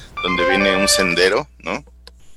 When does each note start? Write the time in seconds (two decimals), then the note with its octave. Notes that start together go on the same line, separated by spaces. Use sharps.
0.17 D6
0.28 C6
0.39 C5
0.49 G5
0.60 D5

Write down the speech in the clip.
donde viene un sendero, ¿no?